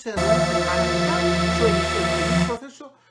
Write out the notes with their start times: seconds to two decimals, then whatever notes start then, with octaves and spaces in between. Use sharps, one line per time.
0.16 D#2 F3 E5 A6 C#7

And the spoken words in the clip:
se reduce a la mitad su emisión en un proceso